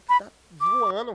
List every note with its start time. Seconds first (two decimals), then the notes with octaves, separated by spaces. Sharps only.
0.09 B5
0.61 D6